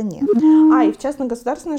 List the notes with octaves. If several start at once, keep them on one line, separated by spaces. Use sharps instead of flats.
C#4
G#4
A#3
D#4